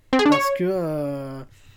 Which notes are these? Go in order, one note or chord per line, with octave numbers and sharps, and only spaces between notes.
C4
G#4
D4
C#5